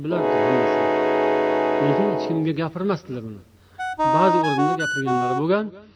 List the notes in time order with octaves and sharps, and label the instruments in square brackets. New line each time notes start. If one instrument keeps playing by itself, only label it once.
[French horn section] C#3 A3 D#4 F#4 G#4 B4
[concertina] F#5
D#4
G#5
F#4
F#6
F#4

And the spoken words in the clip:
bilardilar hammasini. Lekin hech kimga gapirmasdilar buni ba'zi o'rinda gapirganlari bo'lgan